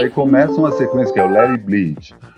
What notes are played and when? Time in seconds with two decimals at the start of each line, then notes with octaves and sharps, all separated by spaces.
0.20 C#4
0.48 A4
0.72 C5
1.06 G4
1.19 G5
1.39 E6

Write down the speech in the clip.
aí começa uma sequência que é o Let It Bleed,